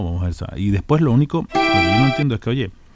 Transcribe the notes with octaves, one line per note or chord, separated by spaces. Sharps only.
E4 G4 E5 G5 D7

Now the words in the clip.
O sea, y después lo único, lo que yo no entiendo es que, oye,